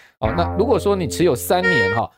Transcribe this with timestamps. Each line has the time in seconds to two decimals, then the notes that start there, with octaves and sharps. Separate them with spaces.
0.25 F2
1.63 A#4